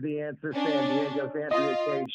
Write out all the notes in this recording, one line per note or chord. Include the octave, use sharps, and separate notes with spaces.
C#4 D4
F4 D#5